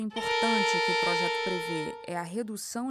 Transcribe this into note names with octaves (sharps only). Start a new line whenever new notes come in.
A4 A#4